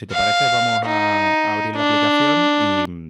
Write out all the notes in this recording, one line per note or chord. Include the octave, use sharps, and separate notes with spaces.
F5
D#4
D4